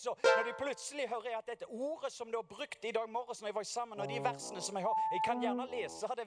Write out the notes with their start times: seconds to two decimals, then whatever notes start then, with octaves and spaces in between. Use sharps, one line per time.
0.24 A#4 C5 E5 A5
3.97 C#3
4.39 B1
4.82 A5
5.29 B3
5.66 E2